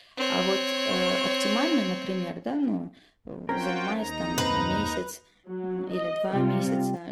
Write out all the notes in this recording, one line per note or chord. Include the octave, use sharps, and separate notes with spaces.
C4 C#5
C4 C#4 F4 F#4 A#4 G5
D#2 D#4 A#5
B1 F#2 C4 B4
F#3
D#5
C3 G3 F4 G4